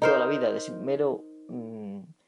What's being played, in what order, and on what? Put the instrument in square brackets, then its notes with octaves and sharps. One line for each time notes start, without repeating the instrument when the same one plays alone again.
[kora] D#4 A#4 C5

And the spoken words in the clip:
toda la vida de mero mm,